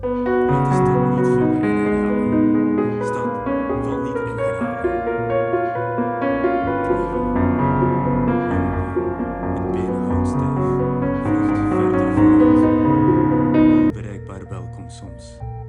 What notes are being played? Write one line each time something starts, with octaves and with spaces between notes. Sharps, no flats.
B3
F#4
C#3
F#3
B3
F#4
D#4
G#3
G#3
B3
D#4
G#3
G#4
B4
A#3
C#4
G#4
B4
A#4
C#5
A#3
F4
A#4
C#5
F4
B4
A#3
C#4
F4
B4
F3
B3
F#2
C#3
F3
B3
A#3
F#2
F#2
F3
A#3
F#2
F#3
B3
F#2
C#3
F#3
B3
C#4
G#2
G#2
F#3
C#4
G#2
B3
D#4
C#3
F3
B3
D#4